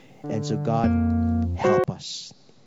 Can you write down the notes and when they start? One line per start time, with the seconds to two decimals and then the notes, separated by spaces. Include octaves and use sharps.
0.24 D3
0.84 F2 A#3
1.64 G3 F#4 C5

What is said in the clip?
And so, God, help us.